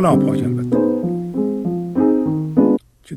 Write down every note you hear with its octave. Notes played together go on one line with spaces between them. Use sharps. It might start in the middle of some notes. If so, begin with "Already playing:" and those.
D3 G3 C4
B2
B3 D#4 G#4 C5
F3
G#3 C4
F3
C4 D#4 G#4
D#3
G#3 B3 D4 F4